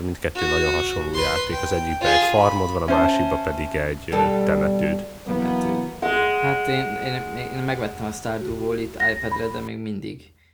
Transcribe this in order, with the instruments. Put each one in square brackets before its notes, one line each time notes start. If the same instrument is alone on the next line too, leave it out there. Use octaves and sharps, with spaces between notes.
[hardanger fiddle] F#4
B4 C6
G5
F4 G#4
B5
[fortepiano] C#4 C5 [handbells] E5 A5
[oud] B2 G3 A4
[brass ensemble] E3 F#3 A#3 B3
[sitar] G#3 [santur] D#5 F#5
[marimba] F#4
A#6
B5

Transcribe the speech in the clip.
Mindkettő nagyon hasonló játék. Az egyikben egy farmod van, a másikban pedig egy temetőd. temetőd. Hát én, én, én megvettem a Stardew Valley-t iPad-re, de még mindig